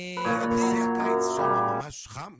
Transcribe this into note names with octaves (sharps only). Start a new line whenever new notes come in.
B4
A#2 C#5
F#3
F#2
C#3 G3